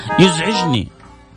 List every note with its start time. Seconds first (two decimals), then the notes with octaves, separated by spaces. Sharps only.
0.09 D#4 G#4
0.23 D#4 A4
0.33 G#4
0.38 D#4
0.43 A4
0.53 B3 A#4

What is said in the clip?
يزعجني